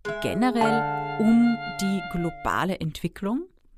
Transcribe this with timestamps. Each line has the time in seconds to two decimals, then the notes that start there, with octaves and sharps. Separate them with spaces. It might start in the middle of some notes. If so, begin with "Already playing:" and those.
0.05 G#3 E5
0.61 D3 F5 F#5 A5 F6